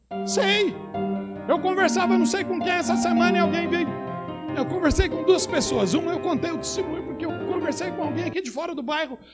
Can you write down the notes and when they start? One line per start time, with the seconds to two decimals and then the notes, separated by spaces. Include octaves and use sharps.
0.11 G3 F5
0.31 G3
0.53 D#3
0.73 D#3
0.94 G3 F5
1.16 D4
1.35 D#3
1.57 D4
1.77 A#3
1.99 A#3
2.19 D4
2.40 A#2
2.61 D4 F5
2.82 A#3
2.89 G5
3.02 A#3
3.16 F5
3.24 G3
3.44 F3 D#5
3.65 C4
3.87 C3
4.07 F3
4.28 D#4
4.48 C3
4.70 C3
4.90 D#4
5.11 C3 C5
5.32 D2
5.39 A4
5.49 A#4
5.53 C3
5.58 A4
5.67 G4
5.74 C3
5.95 C3
6.15 C3
6.36 C3
6.58 D2
6.77 D#4 A4
6.99 C4
7.19 A2
7.29 F4
7.40 D#4 G4
7.51 A4
7.61 D#4 A#4
7.82 F3 D5
8.03 A2 D#5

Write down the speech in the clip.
Sei. Eu conversava, não sei com quem essa semana, e alguém veio. Eu conversei com duas pessoas. Uma eu contei o testemunho, porque eu conversei com alguém aqui de fora do bairro